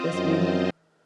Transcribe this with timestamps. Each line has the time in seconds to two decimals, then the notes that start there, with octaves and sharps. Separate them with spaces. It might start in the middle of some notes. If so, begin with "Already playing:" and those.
Already playing: C4 F4 C5 D#5
0.14 F#2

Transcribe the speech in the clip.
Deswegen